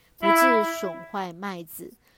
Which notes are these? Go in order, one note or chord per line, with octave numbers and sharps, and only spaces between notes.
E4